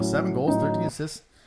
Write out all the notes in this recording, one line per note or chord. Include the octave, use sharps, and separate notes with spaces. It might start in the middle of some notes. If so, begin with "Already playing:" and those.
Already playing: A2 F#3 C#4 E4
A2 F#3 C#4 D#4 E4